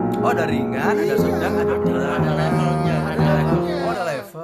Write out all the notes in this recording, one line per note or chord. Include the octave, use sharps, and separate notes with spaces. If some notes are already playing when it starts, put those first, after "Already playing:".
Already playing: B1 A#2
G#3
A#2
G#3
F2
G#3
F2
D#2
D#2
D#2
D#2
F3